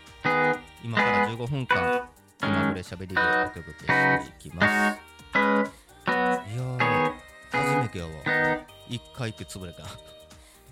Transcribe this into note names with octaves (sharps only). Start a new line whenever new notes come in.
D#3 B3 G#4
G#3 B3 G#4 B4
B3 F#4 B4
D#3 G#3 C#4
F#3 D#4 F#4 B4
C#3 F#3 D#4 F#4 B4
G#3 D#4 F#4 C#5
G#3 C#4 B4
F#3 B3 F#4
D#3 B3 G#4 C#5
C#3 B3 G#4
D#3 B3 D#4